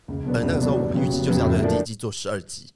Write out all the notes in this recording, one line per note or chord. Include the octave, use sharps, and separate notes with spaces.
C#2
B2 F#3 B3 D4
C#2
B2 F#3 B3 D4
F1
F2 C#3 F#3 B3
F1
F2 C#3 F#3 B3
A2
F3 A#3 D4